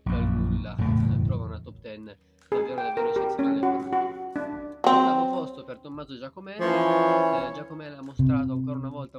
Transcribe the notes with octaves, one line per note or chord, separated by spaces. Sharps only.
A#1 F#2
F#1 E2 A2 A3
G#4
G5
A#4
G4
C#4
F#4
F#4
D4
F#3 C4
E3 F3 C#4 C#5
C3